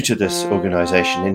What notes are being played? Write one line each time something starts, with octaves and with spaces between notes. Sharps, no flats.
F3
C4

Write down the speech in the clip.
to this organization and